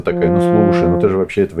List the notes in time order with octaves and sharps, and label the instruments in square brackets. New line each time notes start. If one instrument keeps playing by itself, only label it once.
[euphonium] F3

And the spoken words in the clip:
такая, ну слушай, ну ты же вообще этого